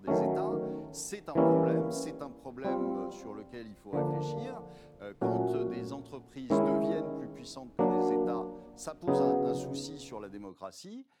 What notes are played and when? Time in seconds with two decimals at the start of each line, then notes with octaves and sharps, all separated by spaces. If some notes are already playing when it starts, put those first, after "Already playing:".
0.08 D#3 F#3 A3 C#4
1.35 E3 G3 A#3 C#4 E4
2.65 G3 C4 F4
3.93 D3 F3 A#3 D4
5.21 A#2 F#3 A3 C#4 F#4
6.50 D#3 G#3 C#4 E4
7.79 F#3 A#3 D4
9.08 C#3 F#3 B3 D#4